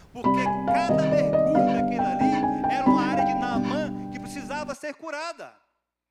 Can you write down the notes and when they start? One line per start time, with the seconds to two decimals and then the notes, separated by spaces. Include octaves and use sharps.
0.24 C3 G3 C4 B5
0.46 G#5
0.68 F5
0.89 C3 D#3 G3 C4 D#4 D#5
1.11 D5
1.33 D#5
1.55 D3 G3 B3 D4 F5
1.77 F5
1.99 G5
2.21 D3 G#3 C4 D#4 G5
2.43 G#5
2.64 G5
2.86 D3 G3 C4 D#4 B5
3.13 F5
3.19 G5
3.51 B2 G3 D4